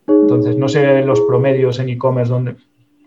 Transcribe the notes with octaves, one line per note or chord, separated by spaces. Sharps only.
D#4 G#4 C#5
E4 G#4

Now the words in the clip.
Entonces, no sé los promedios en e-commerce donde,